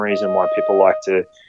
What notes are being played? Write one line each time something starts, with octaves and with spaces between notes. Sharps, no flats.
D#5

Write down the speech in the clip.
reason why people like to